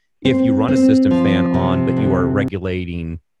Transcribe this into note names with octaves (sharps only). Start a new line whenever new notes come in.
C4
C4
F3
C3
D2